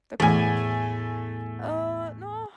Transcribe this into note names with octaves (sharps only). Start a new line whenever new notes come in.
E2 A2 A3 G#5